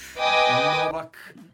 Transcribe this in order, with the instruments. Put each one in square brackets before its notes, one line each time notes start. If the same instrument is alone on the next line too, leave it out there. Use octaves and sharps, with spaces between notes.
[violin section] B4 D#5 G5 G#5 D6 D#6